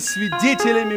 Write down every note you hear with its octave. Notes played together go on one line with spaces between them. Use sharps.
G#6 F7
F4
G#4 G#6 F7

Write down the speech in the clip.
свидетелями